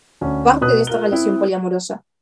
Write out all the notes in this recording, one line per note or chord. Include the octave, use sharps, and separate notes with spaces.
D2 C#4
B2 B4 D#6 F#6
F4 A#4 G7
C4 E4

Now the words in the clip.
parte de esta relación poliamorosa.